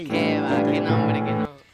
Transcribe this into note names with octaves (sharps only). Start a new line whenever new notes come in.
A2 E3 G3 D4 F4
A2 E3 G3 D4 F4
A#1 A2 E3
A2 E3